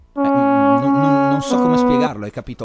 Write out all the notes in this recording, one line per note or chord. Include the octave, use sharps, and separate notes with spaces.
C#4
C#4
B3